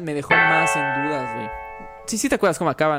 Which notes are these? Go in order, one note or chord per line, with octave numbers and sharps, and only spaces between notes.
A4 C#5 E5 F#5 G5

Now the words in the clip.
me dejó más en dudas, güey. Sí, sí te acuerdas cómo acaba,